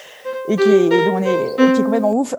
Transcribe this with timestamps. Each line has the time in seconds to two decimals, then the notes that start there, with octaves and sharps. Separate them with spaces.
0.25 C5
0.58 G4
0.91 A#4
1.25 C5
1.58 C4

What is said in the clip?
et qui est dont on est qui est complètement ouf.